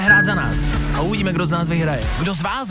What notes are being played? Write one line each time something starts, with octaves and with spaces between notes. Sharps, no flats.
D2 A#2 D3 G#6